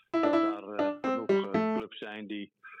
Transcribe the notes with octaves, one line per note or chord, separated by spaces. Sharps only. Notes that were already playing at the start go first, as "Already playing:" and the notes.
E4
D4
E4
D4
C4
G3
A3